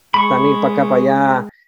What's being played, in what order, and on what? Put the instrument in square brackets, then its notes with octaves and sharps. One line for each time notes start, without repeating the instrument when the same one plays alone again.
[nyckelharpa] G#3 [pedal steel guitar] B5 C#6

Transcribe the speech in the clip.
tan ir para acá, para allá,